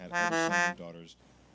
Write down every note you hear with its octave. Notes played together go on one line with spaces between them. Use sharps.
F3
E3
F3